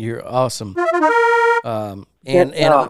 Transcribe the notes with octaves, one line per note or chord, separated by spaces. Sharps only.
F4
E5
F4
D#4
A#4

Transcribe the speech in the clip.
You're awesome. Um and and Yeah.